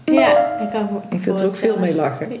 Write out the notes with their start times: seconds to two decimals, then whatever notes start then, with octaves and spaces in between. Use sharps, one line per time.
0.08 D#4
0.17 E5
0.27 D5
0.36 F5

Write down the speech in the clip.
Ja, ik kan me Je kunt er ook veel mee lachen.